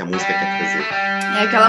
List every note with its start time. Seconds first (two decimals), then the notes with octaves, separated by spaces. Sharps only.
0.14 F#3
0.19 G3
0.80 A3
0.91 G3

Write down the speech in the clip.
a música quer trazer. É aquela